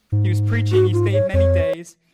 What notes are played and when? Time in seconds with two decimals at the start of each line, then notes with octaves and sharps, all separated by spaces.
0.12 G#2
0.72 F#4
0.93 F4
1.13 C#5
1.33 F2 C#5